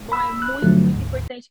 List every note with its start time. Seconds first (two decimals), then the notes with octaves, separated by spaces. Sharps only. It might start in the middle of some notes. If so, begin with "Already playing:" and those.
0.12 B5 E6
0.42 F#6
0.62 G2 D3 F3 F#3 A3
0.90 D2 G#2